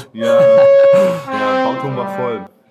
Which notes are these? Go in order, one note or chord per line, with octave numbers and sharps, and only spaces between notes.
C#5
C4
G3